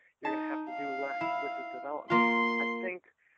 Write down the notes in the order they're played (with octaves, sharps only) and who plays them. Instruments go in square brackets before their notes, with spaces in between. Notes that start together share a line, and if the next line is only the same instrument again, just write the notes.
[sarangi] D#4 [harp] A5
[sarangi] F5
[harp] E4
[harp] A#3 F4 [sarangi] C6